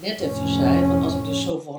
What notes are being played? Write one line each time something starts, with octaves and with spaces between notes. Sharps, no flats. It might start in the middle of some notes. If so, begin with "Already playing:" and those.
F1 F2 A2 C#4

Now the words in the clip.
net even zei, van als ik dus zoveel